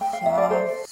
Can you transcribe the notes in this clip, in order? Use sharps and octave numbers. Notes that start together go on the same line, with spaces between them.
G5
F5
E5
D5
A4 C5